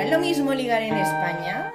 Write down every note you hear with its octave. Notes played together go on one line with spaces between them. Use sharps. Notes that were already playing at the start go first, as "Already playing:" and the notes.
Already playing: D3 G#5
D#3 G5
G5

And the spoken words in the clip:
es lo mismo ligar en España